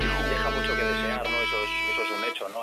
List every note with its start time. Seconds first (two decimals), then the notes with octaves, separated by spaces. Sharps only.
0.01 F#1 A3
1.25 E4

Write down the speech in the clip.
deja mucho que desear, ¿no? Eso es, eso es un hecho, ¿no?